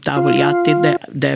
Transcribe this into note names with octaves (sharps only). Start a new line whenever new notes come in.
F4